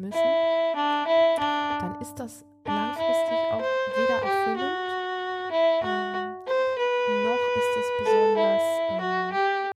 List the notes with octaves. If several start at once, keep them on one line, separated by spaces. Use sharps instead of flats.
E4
D4
E4
D4
D4
E4
E4
C5
C5
G4
F#4
E4
F#4
C5
B4
A4
E4
F#4
G4